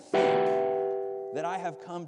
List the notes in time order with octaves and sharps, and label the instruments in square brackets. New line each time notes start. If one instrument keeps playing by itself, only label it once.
[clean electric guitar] G4 B4 E5 F#5 G5